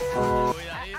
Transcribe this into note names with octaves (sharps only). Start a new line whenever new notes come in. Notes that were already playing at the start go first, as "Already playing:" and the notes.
Already playing: B4
B2 G#3